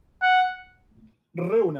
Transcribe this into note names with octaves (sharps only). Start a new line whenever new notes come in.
F#5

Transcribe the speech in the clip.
Reúne